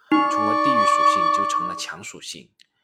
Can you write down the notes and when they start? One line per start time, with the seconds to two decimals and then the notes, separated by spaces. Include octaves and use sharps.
0.12 D#4 D5 C#6